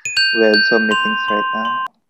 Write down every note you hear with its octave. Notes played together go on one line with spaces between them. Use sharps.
D#7
G6 F7
G6
C6 F7
C6
C6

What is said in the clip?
with so many things right now.